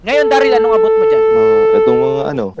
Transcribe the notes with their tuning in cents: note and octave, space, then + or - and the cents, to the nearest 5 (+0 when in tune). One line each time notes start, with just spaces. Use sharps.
A4 +5